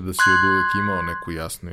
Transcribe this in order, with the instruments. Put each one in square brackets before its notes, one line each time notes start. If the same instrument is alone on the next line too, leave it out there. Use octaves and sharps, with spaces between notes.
[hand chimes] C6 F#6 G#6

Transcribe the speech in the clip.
da si od uvek imao neku jasnu